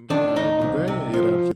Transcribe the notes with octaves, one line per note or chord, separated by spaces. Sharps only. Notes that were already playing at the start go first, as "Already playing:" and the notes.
D#3 D4
D#2 D#4
C2
C3
F3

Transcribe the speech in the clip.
э, другая иерархия.